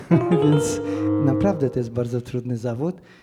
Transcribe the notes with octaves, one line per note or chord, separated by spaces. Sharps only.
B2 E4
F4
A#2
G#4
G2 A4
A#4
G2
G#2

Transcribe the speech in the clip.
Więc naprawdę to jest bardzo trudny zawód.